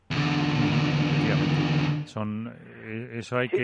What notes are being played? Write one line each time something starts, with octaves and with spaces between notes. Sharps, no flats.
E2 D3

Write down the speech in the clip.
efectivamente. Son, eh, eso hay sí, que...